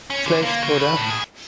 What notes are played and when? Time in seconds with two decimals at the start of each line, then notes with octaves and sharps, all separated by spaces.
0.10 C#4
0.26 D3
0.42 A#3
0.62 C#3
0.80 B4
0.96 A2
1.10 G#4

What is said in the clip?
schlecht oder